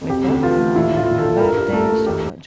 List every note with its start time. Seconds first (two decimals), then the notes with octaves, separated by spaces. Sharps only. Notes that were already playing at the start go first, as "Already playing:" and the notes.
Already playing: F2
0.09 C3 G4
0.26 D2
0.42 E3 F4
0.59 A3
0.76 A#1 E4
0.92 A2 F4
1.07 A#1
1.19 A4
1.24 A#1
1.40 G2 A#4
1.57 G2
1.73 A3 A4
1.89 G2
2.06 G4